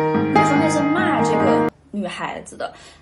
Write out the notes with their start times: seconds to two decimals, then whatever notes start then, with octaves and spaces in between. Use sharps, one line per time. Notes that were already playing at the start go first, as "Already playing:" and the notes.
Already playing: D#3 A#4
0.14 G#2
0.36 D#3 G#4
0.56 G#2
0.77 D#3
0.98 G#2
1.18 D#3 A#3
1.33 G#3
1.40 G#2
1.47 A#3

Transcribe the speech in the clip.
你说那些骂这个女孩子的，